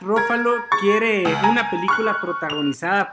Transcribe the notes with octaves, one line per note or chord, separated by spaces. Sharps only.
A#4 G#6
C#6 A6
C#2
G#5 A#5
C#6 F6 F#6
F7